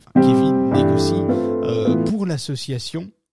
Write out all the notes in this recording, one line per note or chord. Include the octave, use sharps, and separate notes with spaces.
C3 G3 C4 G4
G2 E3 A3 D4 G4
A3 C4 F4 B4
A2 E3 B3 F4 B4